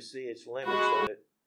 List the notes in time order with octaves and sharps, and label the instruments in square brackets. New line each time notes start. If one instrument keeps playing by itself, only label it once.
[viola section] G#3 F#4 [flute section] B5